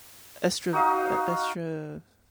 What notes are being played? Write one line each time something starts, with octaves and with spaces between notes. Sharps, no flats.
D#4 F#4 D#5 F5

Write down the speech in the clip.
Estra, uh, Estra,